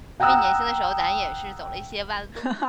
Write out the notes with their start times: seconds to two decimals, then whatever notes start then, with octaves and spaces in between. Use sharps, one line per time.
0.20 F#5 G5 A#5 D#6 E6 F#6